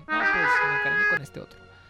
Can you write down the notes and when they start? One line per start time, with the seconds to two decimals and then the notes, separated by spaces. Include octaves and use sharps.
0.09 D#4
0.21 G4
0.33 G#4
0.44 B4
0.55 G#4